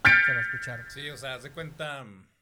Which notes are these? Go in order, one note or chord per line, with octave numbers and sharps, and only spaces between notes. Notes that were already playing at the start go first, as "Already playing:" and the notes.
F6 G6 A6 B6 C#7 D7